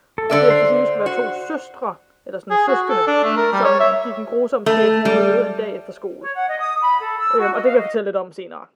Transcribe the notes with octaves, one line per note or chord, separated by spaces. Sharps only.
A4
D3 D5 E5
C5
F#4
G#4
F#4
A4
D4
A3
A#4
G3
C#5
E5
A3
G3
C#5
F#5
D#5
D#6
B5
A4
E6
F#4
D#5
F5
D#5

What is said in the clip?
og det efter sigende skulle være to søstre, eller sådan søskende, som gik en grusom skæbne i møde en dag efter skole. Øhm, og det vil jeg fortælle lidt om senere.